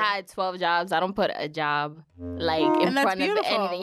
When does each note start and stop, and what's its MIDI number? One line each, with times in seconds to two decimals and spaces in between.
2.12 2.52 41
2.59 2.84 63
2.59 2.88 65